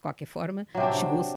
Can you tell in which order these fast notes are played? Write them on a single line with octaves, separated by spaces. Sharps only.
F#3 C3 C4 D4